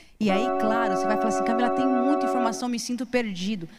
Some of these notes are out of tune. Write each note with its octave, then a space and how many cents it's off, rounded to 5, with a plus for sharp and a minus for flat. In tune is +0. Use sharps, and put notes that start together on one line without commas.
C#4 +15 F#4 +15 E5 +0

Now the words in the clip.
E aí, claro, você vai falar assim, Camila, tem muita informação, me sinto perdido.